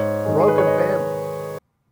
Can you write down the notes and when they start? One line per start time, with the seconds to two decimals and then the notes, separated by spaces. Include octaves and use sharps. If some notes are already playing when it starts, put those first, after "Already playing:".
Already playing: G#2 C#5
0.25 D#3 G#3
0.40 G#4
0.48 B4
0.58 C#5
0.67 D#5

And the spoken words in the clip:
broken families.